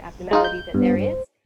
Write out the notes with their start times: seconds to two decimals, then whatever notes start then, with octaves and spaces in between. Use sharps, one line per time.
0.31 G#3 D#4 F4
0.44 G6
0.74 G2 B3
1.00 C5